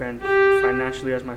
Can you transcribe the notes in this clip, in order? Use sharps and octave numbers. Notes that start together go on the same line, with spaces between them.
G4